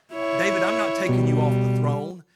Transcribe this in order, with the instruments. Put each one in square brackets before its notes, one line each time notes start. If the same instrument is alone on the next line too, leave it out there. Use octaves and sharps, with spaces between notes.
[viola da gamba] E4 C#5
[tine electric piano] B2 [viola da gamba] G3